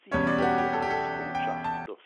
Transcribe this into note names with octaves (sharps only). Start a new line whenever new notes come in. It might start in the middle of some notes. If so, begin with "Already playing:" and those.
E2 B2 G3 C#4 C#5
D5
G4
F#4
G4
A4
G4
A4
G5
A5